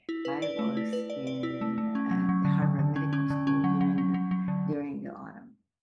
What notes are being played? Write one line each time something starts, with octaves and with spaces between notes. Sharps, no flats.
E4
B4
D5
A3
E4
B4
D5
D5
E4
A3
A3
C#4
F#3
F#3
D3
D3
D3
C#4
C#4
D3
C#4
F#3
F#3
F#3
F#3
F#3
D3